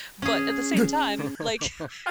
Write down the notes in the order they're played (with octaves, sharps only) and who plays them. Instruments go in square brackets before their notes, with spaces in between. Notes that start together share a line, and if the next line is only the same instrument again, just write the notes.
[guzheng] C#4 G#4